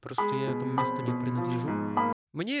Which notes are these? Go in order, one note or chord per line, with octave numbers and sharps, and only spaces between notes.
G#3 B5
B2
C4 B5
B2
F3
G#2
A#3 B5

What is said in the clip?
просто, что я этому месту не принадлежу, мне